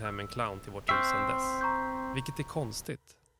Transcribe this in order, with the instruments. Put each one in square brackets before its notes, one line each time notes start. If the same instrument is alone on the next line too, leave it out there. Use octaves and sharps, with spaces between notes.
[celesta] E6
[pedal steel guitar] C4 C5 E5 [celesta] G5 C#6 F6
[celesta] A#5 C#6 G6